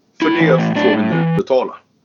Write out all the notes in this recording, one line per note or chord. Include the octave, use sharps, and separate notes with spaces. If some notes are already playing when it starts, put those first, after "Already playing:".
A2 E4
E3
A2
A2 D4
A2
E3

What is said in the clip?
för det får vi nu betala.